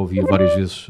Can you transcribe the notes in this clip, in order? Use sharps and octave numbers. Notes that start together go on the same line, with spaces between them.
C5
D4
C5
D4
D5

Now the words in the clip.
ouvia várias vezes